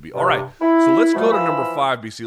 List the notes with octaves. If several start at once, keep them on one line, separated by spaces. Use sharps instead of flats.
G2 C3
E4
B2 E3 F3 G3 A3
E3 F3 F4 B5 E6